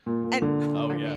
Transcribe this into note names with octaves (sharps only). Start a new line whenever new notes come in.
A#2
A#2
D3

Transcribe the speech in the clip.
and Oh I yeah.